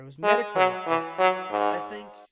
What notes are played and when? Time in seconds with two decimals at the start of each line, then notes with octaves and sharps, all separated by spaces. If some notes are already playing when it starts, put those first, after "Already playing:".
0.24 G#3
0.55 F#3
0.87 E3
1.19 F#3
1.50 G#2